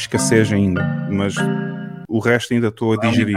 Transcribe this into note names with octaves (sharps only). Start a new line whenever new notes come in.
D3 G3 C4
D3 F3 A#3
D3 F3 G#3 C4 G4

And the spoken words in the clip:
escassez ainda. Mas o resto ainda estou a digerir.